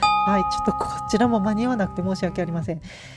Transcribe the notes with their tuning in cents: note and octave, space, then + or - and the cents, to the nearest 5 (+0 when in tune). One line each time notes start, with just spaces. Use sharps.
G#5 +10 D#6 +0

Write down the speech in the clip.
はい、ちょっとこちらも間に合わなくて申し訳ありません。